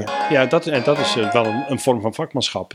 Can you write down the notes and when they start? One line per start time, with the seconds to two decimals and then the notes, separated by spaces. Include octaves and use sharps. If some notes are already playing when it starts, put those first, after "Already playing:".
0.07 B3 C#4 G#4
0.21 D#4
0.75 D#4 G4
0.96 F#3 G#3 A#4 C#5 G#5
1.23 F5
1.45 G#5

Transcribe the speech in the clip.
Ja. Ja, dat, en dat is eh, wel een, een vorm van vakmanschap.